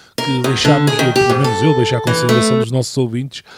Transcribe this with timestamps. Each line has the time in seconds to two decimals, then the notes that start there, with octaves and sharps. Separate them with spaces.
0.18 A#4
0.44 E2
0.65 D3
0.87 G#4
0.99 D#3
1.16 G4
1.30 G#2
1.44 A4
2.07 E3
2.29 A3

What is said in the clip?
que deixámos, eu pelo menos eu, deixo à consideração dos nossos ouvintes